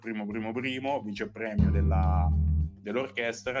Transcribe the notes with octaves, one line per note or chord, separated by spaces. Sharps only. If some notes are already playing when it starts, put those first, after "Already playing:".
D#2 D3 F#3 G3